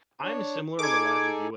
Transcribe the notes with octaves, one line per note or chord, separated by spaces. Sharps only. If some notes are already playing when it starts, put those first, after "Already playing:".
D4 C#5
D#4 G#4 A4 D6 G#6